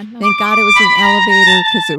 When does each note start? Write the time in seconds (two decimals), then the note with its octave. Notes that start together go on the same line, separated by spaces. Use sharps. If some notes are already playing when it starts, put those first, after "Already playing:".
0.23 D6
0.49 D6
0.75 B5
1.02 A#5
1.28 A#5
1.47 A5
1.64 A5